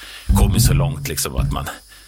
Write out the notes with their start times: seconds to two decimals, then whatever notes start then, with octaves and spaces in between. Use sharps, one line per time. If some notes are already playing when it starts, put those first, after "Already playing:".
0.29 G2
0.41 G#2
0.54 A#2
0.65 C#3
1.38 C#3